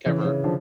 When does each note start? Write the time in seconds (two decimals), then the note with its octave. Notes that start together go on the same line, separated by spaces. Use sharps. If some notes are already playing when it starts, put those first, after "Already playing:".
0.06 C#3 E3
0.25 C#3 E3
0.44 D3 F3